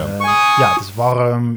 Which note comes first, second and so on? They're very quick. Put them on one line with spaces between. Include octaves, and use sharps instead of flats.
C#6 G#5 D#6